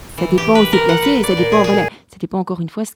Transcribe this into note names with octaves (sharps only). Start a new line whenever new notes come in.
E3
G4
B4
A#4
F#5
B4
D5
A#2
G#4
G#4